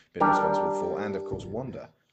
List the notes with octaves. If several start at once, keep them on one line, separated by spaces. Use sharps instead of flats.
G3 D4 G4 A#4